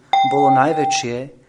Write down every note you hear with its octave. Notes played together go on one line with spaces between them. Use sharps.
G5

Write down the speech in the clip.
bolo najväčšie,